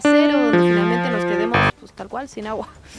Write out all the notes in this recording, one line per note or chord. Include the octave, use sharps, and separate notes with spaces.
D4
F3
G1